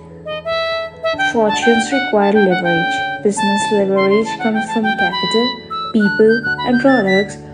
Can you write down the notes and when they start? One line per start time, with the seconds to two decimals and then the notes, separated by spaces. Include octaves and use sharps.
0.25 D#5
0.45 E5
1.03 E5
1.18 G5
1.48 A5
1.62 G5
1.91 F#5
2.20 A5
2.34 G5
2.50 F#5
2.64 G5
3.37 A5
3.96 C6
4.10 C6
4.25 A5
4.39 F#5
4.54 G5
4.68 A5
4.83 G5
4.97 G5
5.12 B5
5.70 E6
6.00 F#6
6.28 G6
6.43 F#6
6.58 B5
6.72 G6
6.87 A6
7.07 B6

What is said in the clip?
Fortunes require leverage. Business leverage comes from capital, people, and products